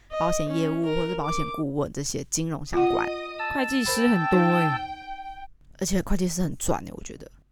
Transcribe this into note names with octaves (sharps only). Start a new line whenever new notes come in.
D#5
C#4
A#4
D6
F4 D#5 F#5 D#6
A5 E6
A#4 C5 G5 B5
D#4 C5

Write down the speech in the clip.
保险业务或者是保险顾问这些金融相关。会计师很多诶。而且会计师很赚的，我觉得。